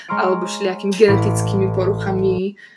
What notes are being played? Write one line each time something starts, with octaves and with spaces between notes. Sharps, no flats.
G#3 C#5 A#5 C6 F6 D7
A1 A2 B5 D7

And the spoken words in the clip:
alebo všelijakými genetickými poruchami,